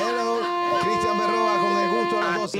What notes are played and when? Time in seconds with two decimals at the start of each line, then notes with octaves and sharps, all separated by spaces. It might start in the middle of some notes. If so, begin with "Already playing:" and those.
Already playing: F4
0.39 F4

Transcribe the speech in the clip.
Hello, Cristian Berroa con el gusto a las 12.